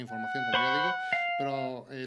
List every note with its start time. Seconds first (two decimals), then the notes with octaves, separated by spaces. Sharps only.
0.10 F#5
0.54 C5 B5 C#6
1.13 F5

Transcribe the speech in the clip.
información, como ya digo. Pero eh,